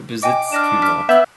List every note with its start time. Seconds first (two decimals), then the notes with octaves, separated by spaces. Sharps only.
0.23 D#5 G5 G#5 D6
0.52 D4 F6 A#6 E7
0.82 F6 B6
1.09 B3 E5 G6